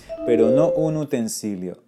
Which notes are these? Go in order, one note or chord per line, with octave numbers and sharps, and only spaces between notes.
E5
D#4
A#4
G4
C5